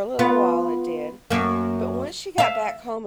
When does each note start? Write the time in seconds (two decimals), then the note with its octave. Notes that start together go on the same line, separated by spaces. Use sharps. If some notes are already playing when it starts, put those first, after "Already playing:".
0.19 B3 F4
1.30 F#2 A#3
2.38 E5 F5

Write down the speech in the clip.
a little while it did. But once she got back home